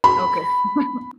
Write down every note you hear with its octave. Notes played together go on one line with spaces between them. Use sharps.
B5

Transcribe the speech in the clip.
Okay.